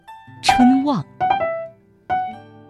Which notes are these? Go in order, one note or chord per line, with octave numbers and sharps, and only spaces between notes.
G5
F#5
F#5
G5
E5
F#5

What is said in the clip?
《春望》。